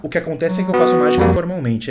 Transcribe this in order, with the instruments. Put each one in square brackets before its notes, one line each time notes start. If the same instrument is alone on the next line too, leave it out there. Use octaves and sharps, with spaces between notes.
[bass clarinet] F#3
[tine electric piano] B3 [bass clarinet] F#4
[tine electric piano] F2 G3 A#3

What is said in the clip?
O que acontece é que eu faço mágica informalmente.